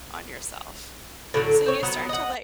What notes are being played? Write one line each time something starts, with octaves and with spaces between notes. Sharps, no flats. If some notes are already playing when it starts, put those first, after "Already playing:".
A2 D3 F#3
C4 C#5
F#3 B3 D#4
D#5 F#5